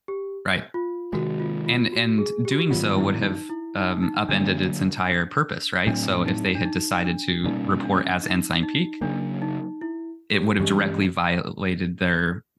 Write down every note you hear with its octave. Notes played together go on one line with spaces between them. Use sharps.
G4
F4
C3 D#3 G#3 F#4
F4
F4
F#4
G#4
G4
F#4
G4
G#2 D#3 F#3 B3 F4
E4
D#4
E4
D#4
D#4
D3 F#3 A#3 D4
A2 F#3 A3 C4 D4
D#4
D4
D#4
D4
B2 G3 A#3 C#4 D#4
D4
D#4
D#4
C#3 F#3 A#3 D4
D#4
E4
G4
G2 E3 G#3 C#4 G4